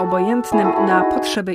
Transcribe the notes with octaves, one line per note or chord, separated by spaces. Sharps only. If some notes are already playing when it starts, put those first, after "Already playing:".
Already playing: F#4 A4
E4 G#4
F#4 A4
E4 G#4
D#4 F#4